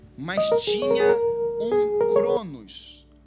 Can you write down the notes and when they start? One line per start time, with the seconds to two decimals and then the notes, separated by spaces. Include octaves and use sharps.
0.37 D#5
0.52 A#4
0.67 G#4
0.82 C#5
0.91 A#4
1.00 G#4
1.09 A#4
1.72 G#4
2.01 A#4
2.16 C#5